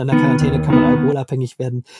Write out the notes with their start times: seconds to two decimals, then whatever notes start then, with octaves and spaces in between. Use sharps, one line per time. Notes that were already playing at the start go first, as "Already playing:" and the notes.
0.12 D#3 B3
0.41 D#2
0.70 D#3 B3